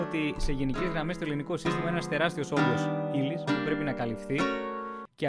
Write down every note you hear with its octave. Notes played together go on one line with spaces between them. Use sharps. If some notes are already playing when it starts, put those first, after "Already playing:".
Already playing: D#3 F#3 A3 D4
E3 G#3 C#4
D3 F3 G#3 B3
D#3 G3 B3 D4
G3 A#3 D4
A3 C#4 F#4 A#4 C#5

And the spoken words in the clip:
ότι σε γενικές γραμμές το ελληνικό σύστημα είναι ένας τεράστιος όγκος ύλης που πρέπει να καλυφθεί και